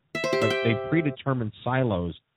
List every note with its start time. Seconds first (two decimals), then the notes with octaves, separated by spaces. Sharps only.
0.15 E5
0.24 C5
0.33 G4
0.41 E5
0.50 G5